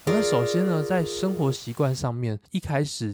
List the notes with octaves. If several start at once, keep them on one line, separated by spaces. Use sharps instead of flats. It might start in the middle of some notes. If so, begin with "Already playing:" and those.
F4 G#4 A#4 D5